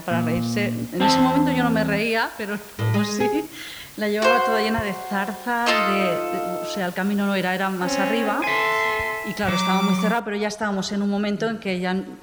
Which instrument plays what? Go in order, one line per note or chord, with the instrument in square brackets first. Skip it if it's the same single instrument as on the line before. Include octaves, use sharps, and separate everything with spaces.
[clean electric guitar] A#2
E2 C4 C5 G5 A5
[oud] A2
G#3
G#4
[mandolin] F#4 C5
D#4 F4 A4 D#5
[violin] C4 C#4
[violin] A4 C6 [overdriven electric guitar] E5 G#5
[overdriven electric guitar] F#3 [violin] D6